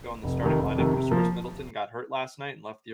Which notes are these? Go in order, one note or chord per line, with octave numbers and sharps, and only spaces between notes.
F1
F2 C3 D#3
F1
F2 C3 D#3
C3
F3 A#3